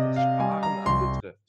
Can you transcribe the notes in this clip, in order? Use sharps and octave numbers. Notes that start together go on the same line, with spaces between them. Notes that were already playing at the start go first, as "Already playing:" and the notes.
Already playing: C3 D5 D#5
F5
G3 G#5
A#5
C2 C6